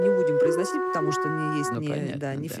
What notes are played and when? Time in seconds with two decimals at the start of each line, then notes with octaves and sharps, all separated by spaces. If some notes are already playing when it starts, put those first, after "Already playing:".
Already playing: B4
0.46 F4
0.59 F#4
1.05 F#4